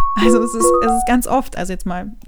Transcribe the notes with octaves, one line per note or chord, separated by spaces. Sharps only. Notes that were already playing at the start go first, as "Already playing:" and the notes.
Already playing: C#6
F4 B4
F4 B4 C#6
D#6
F#5